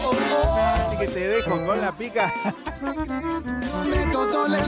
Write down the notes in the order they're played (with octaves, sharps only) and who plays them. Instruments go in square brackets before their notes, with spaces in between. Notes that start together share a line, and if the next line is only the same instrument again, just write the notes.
[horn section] C#3
A3
[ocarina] C5
[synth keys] E6 F#6 A6
E3 B6
G#3 F#4
[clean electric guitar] A#4
[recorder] C#4
D#4
C4
E4
B3
F#3
F#4
E4
G#4
G#4
G3